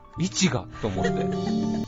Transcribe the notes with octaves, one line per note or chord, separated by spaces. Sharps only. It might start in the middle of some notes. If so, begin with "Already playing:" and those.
A#2 D#4
D3 D#3 F#3 G4 E5 F5
A3 D4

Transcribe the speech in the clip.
位置が？と思って。